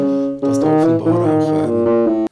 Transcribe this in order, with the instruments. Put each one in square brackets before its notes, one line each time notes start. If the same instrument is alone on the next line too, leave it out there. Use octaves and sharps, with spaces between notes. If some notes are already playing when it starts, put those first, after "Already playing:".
Already playing: [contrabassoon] C#3
C#3
D#3
E3
E3
F3
D#3
D#3
A#2
A#2
A2